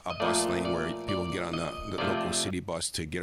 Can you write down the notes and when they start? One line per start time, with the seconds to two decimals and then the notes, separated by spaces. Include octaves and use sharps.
0.10 D#5
0.20 A#2 F3 A3 D5
0.65 D5
1.09 D5
1.53 D#5
1.98 C3 F3 A3 D5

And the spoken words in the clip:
a bus lane where people can get on the, the local city bus to get